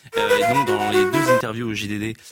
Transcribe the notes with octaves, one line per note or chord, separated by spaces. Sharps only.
A#4
B4
F5
B5
F#4
F#5
F#4
E4
C5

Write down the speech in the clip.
et donc dans les deux interviews au JDD,